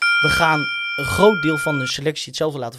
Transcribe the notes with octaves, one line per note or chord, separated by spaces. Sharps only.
F6 D7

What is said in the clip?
we gaan een groot deel van de selectie hetzelfde laten.